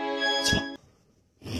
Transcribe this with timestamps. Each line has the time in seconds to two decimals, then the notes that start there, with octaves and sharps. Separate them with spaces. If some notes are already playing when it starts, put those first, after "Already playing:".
Already playing: C#4 E4 G#4
0.20 G#6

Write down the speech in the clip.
操！